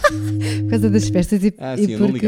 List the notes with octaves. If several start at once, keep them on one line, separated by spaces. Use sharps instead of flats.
G#2